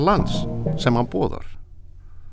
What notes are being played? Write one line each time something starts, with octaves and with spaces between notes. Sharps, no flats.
A#1 F3 G#3
D#3
A#2
D#3 F#3